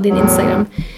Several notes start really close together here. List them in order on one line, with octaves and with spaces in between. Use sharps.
F#3 E2 A2